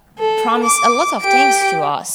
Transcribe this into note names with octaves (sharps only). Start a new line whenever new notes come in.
A4
D6
G4 D7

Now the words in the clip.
promised a lot of things to us.